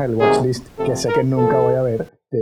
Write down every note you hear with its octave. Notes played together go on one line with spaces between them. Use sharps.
C3 D#3 F#3 G#4
C3 F3 A3 C4 A4
A#4
A#2 F3 A#3 A4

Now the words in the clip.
en el watchlist que sé que nunca voy a ver.